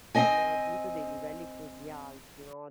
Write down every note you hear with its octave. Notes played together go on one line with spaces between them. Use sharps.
C4 D#5 G#5